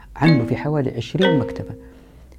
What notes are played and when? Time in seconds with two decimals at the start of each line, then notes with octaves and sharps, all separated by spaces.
0.25 B3 E4 D5
1.22 C4 A#4 C5